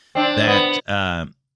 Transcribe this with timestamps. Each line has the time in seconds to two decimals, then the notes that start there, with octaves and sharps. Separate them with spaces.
0.15 C4 D4
0.47 B3